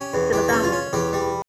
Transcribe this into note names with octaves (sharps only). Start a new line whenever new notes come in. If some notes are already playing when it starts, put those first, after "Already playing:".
Already playing: C#4 G4
E2
E2 G4
C#4 A4
F4
C#4
E2 G4
G3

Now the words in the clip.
Se notaba mucho.